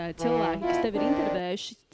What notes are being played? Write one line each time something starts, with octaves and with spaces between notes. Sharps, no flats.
E3
B2 E4 F4
D#3 C4 D4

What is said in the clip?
cilvēki, kas tev ir intervējuši